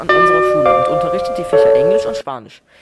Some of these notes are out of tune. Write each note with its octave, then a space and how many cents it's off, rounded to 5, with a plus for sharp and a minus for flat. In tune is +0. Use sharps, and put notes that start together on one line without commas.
F#4 +0 D5 +35
C5 +0 F5 +0 D6 +5
A4 +0 C#5 +20